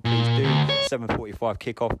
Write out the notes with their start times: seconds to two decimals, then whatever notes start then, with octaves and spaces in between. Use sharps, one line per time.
0.05 A#2
0.44 D2
0.69 C#5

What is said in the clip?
Please do. 7:45 kick off.